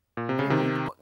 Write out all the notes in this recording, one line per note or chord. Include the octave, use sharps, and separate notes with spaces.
A#2
C3
C#3
C3 D#3